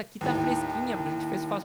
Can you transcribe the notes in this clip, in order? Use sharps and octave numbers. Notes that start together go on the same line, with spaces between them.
D#2 A2 D#3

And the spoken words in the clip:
aqui tá fresquinha, porque a gente fez faz